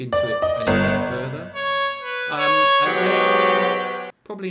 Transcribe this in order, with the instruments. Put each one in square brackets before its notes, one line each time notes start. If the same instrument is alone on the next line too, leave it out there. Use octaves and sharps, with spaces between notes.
[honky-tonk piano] D5
D#5
G1
[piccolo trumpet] C#5
B4
C#5
[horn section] G#2 B2 F#3 [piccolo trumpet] G4